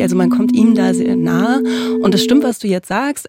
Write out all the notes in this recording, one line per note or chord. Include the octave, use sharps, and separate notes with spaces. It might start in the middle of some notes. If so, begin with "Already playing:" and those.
Already playing: B3
B3
A4
B3
A4
A4
E5